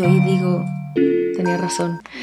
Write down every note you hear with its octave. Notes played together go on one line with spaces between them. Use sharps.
D3 F#3 F5 D7
C#4 F4 A4
A#5 G6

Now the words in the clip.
hoy digo, tenía razón.